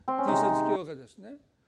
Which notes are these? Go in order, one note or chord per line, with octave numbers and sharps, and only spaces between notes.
C4
C#4
C3 D#3 G#3 D#4